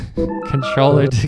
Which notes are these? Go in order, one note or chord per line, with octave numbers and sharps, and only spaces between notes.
G3 E4 B4
A5
E6
D#5 D6 F6
A4 D#5
A#2 D#3 G4 C5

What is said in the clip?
controller to.